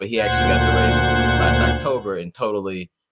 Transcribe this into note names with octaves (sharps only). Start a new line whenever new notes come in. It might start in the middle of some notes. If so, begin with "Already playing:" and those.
D2 A#2 C5 F#5 G#6